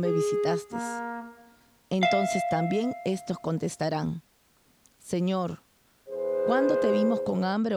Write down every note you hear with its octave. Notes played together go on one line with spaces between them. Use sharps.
G#4
A#3
E5 F5
E2 G#4 B4 C5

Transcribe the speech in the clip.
me visitaste. Entonces también estos contestarán, Señor, ¿cuándo te vimos con hambre